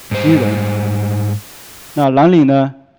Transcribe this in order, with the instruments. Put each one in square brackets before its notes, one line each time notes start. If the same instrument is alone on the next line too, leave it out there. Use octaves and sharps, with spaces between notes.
[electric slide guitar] G#2 G3 C5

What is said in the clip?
金融。那蓝领呢？